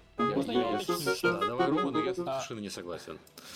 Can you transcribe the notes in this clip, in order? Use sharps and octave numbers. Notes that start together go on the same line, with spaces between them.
A#2 G#4
C#3
B2 F#4
F4
G#2
F#4
F3 G#4
F#3 A#4
F3 A#4
G#4
F3 F#4
C#3
D#3
G#4
C#3
D#3 G#4
F#3
F3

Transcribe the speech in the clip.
А можно я, я, я уточню сейчас? Да, давай, Рома, но я с этим а, совершенно не согласен.